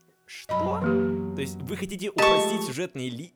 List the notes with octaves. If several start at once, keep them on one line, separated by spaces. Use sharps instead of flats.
F#2 B2 F#3 D#5 B5
E3 A#3 G4
F3 G#3 A3 G4 D#5 A5 C#6